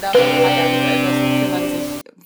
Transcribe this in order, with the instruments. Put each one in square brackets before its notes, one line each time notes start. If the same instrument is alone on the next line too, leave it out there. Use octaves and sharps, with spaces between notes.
[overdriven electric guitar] C4 G4 [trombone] D4 [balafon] B4